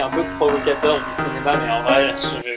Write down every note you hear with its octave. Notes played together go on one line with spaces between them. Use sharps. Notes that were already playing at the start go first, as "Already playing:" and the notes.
Already playing: C#3
F#2
G#1
G#1
D#3
D#3
C#4
D#3